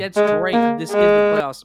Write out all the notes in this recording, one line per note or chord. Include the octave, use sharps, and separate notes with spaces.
G#3
A#3
G#3